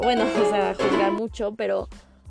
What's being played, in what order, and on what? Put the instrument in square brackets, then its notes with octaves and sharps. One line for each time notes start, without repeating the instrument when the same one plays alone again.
[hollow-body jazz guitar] F#5
E4 C5
G#4 C#5 D5 G#5
C#4 D4 F#4 A4 C5 C#5
E4 F4 B5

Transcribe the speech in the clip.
bueno, o sea, juzgar mucho, pero